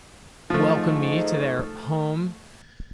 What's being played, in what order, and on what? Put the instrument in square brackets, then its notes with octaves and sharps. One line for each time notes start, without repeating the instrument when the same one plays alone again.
[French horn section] G#2 D#4 [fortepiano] F3 A3